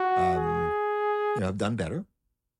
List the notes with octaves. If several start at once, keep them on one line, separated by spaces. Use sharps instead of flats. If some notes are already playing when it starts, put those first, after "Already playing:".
Already playing: F#4
G#4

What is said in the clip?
um, you know, have done better.